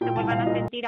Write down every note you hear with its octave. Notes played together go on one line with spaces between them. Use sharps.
A#2 G5
C2 A5
C2 F5
A#2 D#5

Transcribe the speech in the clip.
se vuelvan a sentir